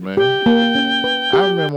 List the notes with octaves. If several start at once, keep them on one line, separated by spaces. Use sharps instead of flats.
G4 G5
A#3
C#4
B4
G4